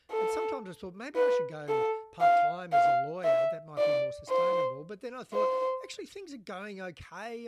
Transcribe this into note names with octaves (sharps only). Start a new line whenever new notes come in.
A4
B4
A4
F5
F5
E5
D5
C5
C5